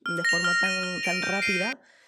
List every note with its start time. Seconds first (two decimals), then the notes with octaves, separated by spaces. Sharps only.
0.06 F6
0.25 A#6 F7
0.44 F6
0.64 A#6 D#7
0.83 F6
1.03 A#6 D7 F7
1.23 G6
1.42 C7 D#7 G7